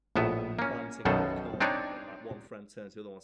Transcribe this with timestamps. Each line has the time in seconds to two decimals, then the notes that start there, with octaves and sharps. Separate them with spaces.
0.16 A#1 A2 B3 E5
0.59 A#3 C#4
1.05 B1 F#2 B2 D#3 A4 C5
1.60 C4 D4 D#4 C#5 D5